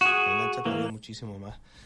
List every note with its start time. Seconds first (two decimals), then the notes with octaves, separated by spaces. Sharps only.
0.01 F#4 G#4
0.65 E3 A#3